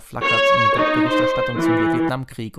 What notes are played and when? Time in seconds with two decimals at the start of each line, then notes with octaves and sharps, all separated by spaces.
0.22 C#5
0.76 D#4
1.09 C5
1.56 E3